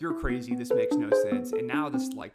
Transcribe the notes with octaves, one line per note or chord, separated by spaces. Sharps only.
E4
B3
B3
A4 B4
D4
G#4 C5
B3
A4
D4
C4